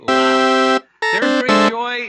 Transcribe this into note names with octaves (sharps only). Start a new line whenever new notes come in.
C4 G4 E5
A4 A#5
C4 D4
G#3 D4 A4 C5 E5